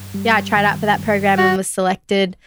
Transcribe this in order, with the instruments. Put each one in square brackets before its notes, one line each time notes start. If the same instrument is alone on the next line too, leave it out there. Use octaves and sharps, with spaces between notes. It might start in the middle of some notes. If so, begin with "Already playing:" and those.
Already playing: [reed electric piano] G2
G3
D#3
G2
[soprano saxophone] F#4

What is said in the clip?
yeah, I tried out for that program and was selected.